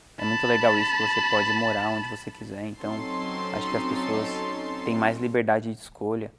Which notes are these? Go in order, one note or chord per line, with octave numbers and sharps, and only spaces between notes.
A5 B5
F#3 C4 C#4 D#4 A4 C6